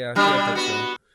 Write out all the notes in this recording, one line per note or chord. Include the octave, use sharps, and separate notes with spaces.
B2 G3 D4
B3 F#4